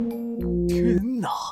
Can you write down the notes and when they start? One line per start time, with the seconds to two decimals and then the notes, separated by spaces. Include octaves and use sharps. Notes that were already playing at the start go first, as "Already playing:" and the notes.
Already playing: A#3
0.39 F3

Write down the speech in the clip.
天哪！